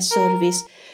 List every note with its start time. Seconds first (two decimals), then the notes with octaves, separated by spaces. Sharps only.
0.11 A#4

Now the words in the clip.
service